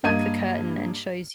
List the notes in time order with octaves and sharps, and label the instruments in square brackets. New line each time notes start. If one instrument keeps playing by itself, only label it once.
[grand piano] G2 A#3 D#5 G#6 D#7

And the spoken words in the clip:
back the curtain and shows